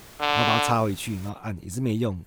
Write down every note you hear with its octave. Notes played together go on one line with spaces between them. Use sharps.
D3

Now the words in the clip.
然后把它插回去，然后按也是没用。